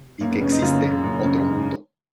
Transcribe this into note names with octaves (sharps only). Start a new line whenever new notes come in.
F#2 A#3
B3
C#3 C#4
D#4
F#2 F4
C#3
F#2
C#3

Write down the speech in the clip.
y que existe otro mundo.